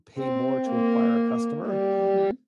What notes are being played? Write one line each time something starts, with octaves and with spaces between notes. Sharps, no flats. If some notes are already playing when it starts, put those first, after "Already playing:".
C4
A#3
G3